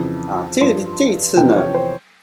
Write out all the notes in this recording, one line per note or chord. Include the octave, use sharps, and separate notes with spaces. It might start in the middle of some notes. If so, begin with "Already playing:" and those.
Already playing: F2 C#3 E3
G2 F3 C6
E2 C3 F3 G5
C#5
C5